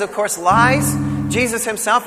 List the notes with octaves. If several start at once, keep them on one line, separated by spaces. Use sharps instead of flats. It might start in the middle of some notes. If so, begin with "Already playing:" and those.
C#2 G2